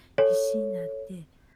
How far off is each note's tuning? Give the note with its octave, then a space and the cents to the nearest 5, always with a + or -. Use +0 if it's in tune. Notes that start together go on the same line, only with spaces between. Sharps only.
A4 +0 C#5 +0